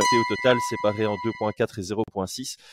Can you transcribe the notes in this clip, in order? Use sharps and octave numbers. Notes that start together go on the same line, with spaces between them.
B5 C7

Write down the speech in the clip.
unités au total séparées en 2.4 et 0.6.